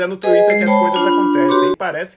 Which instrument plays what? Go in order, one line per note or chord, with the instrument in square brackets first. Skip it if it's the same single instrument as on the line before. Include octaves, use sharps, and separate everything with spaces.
[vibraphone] G#4 B4 D#5 G#5
G#3
C5 C#5 G5 A5 B5
D4 F4 B5
F#4 G4 B4 C#5 C6 D6